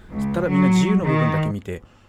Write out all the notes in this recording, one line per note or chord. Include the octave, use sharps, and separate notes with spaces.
C#2
F#3
D#3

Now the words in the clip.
ただみんな自由の部分だけ見て、